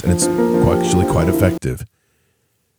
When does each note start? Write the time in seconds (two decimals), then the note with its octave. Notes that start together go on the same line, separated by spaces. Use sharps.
0.07 F3
0.22 F3
0.38 A#3
0.54 F3
0.71 G4
0.86 G4
1.03 F3
1.19 E4
1.34 F3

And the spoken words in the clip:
And it's actually quite effective.